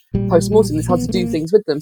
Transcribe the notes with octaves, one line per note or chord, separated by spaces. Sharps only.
A#1 A#2 G3
G3
G3
B3
A3
A#3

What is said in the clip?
post mortem. It's hard to do things with them.